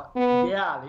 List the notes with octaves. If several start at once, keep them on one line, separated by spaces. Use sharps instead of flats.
B3